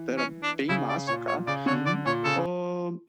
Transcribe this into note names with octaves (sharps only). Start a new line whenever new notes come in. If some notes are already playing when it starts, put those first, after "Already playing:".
Already playing: E3
C#4
D4
C#3 E4
D5
A#2 C#5
C#5
C#3 D5
D3 C#5
D3 D5
A#2 C#5
C#3 A4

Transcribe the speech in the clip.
Era bem massa o cara. Uhum. Uh,